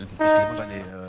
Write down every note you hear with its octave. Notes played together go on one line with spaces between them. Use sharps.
D#4